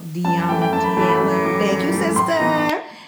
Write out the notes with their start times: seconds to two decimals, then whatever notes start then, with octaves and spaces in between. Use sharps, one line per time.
0.25 F#2 A5
0.37 A5
0.49 E3 A3 G5
0.62 G5
0.73 F#2 A5
0.84 B5
0.97 E3 A3 A5
1.08 B5
1.20 F#2
1.44 E3 A3 D6
1.69 F#2
1.91 E3 A3
2.16 A2 C6
2.40 E3 B3